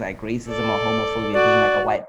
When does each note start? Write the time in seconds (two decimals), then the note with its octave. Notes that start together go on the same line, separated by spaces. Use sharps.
0.48 A4 D5
1.33 F#4 D5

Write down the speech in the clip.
like racism or homophobia being like a white